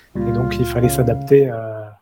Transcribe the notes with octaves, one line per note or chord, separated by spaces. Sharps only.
C#2 A#2 G3 F4
C#3 F5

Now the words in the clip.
Et donc, il fallait s'adapter euh,